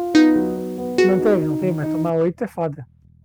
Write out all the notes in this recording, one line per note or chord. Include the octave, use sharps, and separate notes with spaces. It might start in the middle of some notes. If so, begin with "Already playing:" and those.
Already playing: F4
B3 D#4
F#3
B3
B3
F#4 G#4
D#4
D#4
D#3
D#4